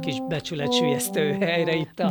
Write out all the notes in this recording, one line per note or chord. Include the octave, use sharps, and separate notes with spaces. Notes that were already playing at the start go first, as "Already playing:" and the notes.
Already playing: C4
B3
G3
F3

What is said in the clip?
kis becsületsülyeztő helyre itt a...